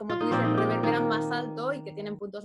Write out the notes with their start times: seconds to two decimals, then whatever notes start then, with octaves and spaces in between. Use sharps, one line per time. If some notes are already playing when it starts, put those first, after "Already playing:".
0.10 F4
0.20 D#4
0.31 A#2 F3 A#3 C4
0.45 D#4
0.57 G4
0.71 A#4
0.83 D#3 A#3 A#4